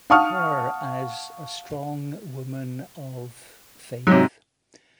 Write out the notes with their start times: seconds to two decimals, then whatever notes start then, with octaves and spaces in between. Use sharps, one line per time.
0.10 F5 F#5 A5 C#6 D#6 F6
4.07 G#2 C3 F#3